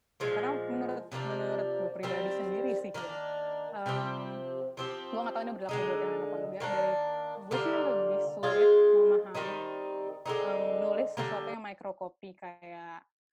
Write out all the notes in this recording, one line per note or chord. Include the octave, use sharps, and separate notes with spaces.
A#2 F3 G#3
C3 F3 A#3 D4
D#3 G3 C4
D#3 A#3 D4
C3 F3 C4 G4
F3 C4 G4
D3 G#3 D#4
D#3 A#3 D4
D3 G3 A#3 F4
G#3 C4 F4 G#4
D#3 G3 C4 D#4
D3 G#3 C4 D#4
D3 G3 A#3